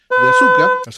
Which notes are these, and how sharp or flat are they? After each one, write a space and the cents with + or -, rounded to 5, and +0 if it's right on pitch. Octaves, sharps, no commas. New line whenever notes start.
B4 +40